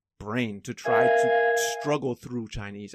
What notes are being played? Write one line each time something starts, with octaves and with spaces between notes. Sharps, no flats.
A#4 E5 F5 G#5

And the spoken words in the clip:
brain to try to struggle through Chinese.